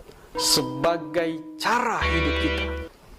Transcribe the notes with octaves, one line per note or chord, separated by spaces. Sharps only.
D#4 B4 B5 G7
D2 G3 E4 B4 C#6 A#6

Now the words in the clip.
sebagai cara hidup kita.